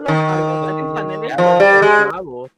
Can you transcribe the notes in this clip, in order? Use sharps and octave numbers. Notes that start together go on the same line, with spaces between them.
D#3
F3
G3
G#3